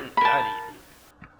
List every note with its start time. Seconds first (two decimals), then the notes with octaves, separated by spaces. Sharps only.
0.17 B5
0.21 A#4
0.25 A5